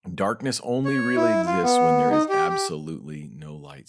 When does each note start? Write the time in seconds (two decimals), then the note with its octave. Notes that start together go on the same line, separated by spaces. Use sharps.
0.85 C#5
1.16 E4
1.46 F4
1.63 B3
2.11 D#4
2.29 G4
2.49 G4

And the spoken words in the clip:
Darkness only really exists when there is absolutely no light.